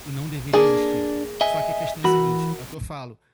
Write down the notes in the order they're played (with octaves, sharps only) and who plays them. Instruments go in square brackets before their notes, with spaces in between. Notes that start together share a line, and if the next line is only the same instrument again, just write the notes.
[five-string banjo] A#3 G#4 [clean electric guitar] D4
[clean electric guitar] D#5 E5 G#5
[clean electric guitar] E3 B5 [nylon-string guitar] F#4 A#4